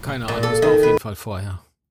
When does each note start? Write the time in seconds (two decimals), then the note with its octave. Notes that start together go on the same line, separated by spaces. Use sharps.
0.28 A#2
0.43 A4
0.62 D#3
0.83 B4